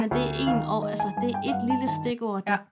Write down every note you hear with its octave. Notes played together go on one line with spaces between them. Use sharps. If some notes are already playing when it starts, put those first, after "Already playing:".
D2
D#3 F5
G#3 D#5
G#5
G2 G#5
G5
F5
G2 F#5
A5
D#3 A5